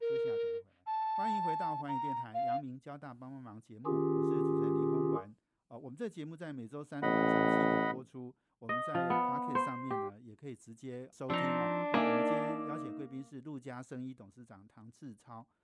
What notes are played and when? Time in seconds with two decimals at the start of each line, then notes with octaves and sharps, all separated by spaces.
0.01 A#4
0.87 A5
1.88 A#5
2.34 F5
3.86 D#3 C#4 F4 G4 G#4
7.02 A1 D#5 F#5 B5
8.69 D#5
8.95 F3
9.10 B3
9.55 C5
9.91 G4
11.30 F3 C4 D4 D#4
11.94 A#3 D#4 D5 E5 G#5